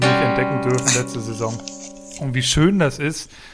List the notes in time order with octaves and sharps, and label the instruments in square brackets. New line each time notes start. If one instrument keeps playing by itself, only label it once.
[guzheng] G3 C#4 F#4 C5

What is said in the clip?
mich entdecken dürfen letzte Saison. Und wie schön das ist,